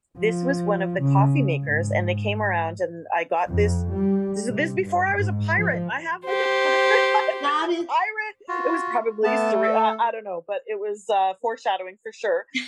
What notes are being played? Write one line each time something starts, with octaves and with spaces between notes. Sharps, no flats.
F3
C#3
G#2
F2
G3
C3
G2
G#2
F3
G4 C5
F4 F#4
A3 B3 A5
A4